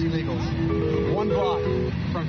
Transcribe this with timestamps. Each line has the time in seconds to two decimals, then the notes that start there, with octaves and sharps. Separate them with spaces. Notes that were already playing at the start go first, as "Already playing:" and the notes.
Already playing: E4
0.58 E4
0.70 G#4
0.82 A#4
0.94 G#4
1.06 F#4
1.18 G#4
1.30 B4
1.42 G#4
1.54 G#4
1.65 F#4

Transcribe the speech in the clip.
illegals. One block from